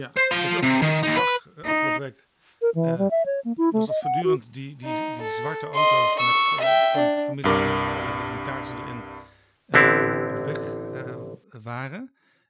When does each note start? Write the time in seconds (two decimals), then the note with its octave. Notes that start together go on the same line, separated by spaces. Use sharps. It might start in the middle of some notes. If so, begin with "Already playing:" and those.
0.17 C5
0.31 F3 C6
0.63 C3
0.82 D#3
1.03 D#2 D#4
1.17 B4
1.65 D#4
2.62 A#4
2.75 E3
2.98 G3
3.11 E5
3.26 C#5
3.45 A#3
3.58 E4
3.73 A3
3.89 D#5
4.04 F#5
4.23 F#4
4.85 D#4
5.22 A4
5.74 D#5 C6
6.18 C#6 E6
6.60 E5 G5
6.96 D4
7.44 C2 G2 A#4 D6
9.74 A1 D3 B3 C4 E4 G4